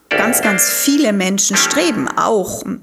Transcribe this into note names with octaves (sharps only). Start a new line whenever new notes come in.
G#1 D2 A#3 G4 A4 D5
A#3 D4 C5
F3 A3 A#3 C#4 D#4 G4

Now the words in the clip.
ganz, ganz viele Menschen streben. Auch